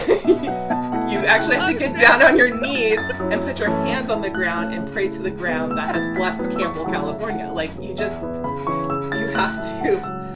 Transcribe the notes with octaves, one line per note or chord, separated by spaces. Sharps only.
B2 E5
F#3 B3 F#5
B2 A5
A3 E4 F#5
C#3 E5
A3 E4 F#6
F#2
E3 A3 E4
E2
B2 B3 E4
A2 E6
F#3 A3 E4 A6
F#2 A6
F#3 C#4 E4
F#2
E3 A3 C#4 E4
A2
A3 E4
A2 F#6
A3 C#4 E4 F#6
C#3
A3 E4
C#2
B2 B3
A2 E6
E3 B3 E4 A6
A2 B6
F#3 B3 E4
E6
E2 C#6
C#3 F#3 A3 E4 F#5
C#3 E5
A3 E4 F#5
F#2
C#3 F#3 B3
E2 E5
E3 B3 E4
C#3 B5
E3 C#4 E4 C#6
C#3 E6
A3 C#4 E4 A6
A2 F#6
F#3 A3 E4 E5
C#2 F#5
C#3 F#3 E6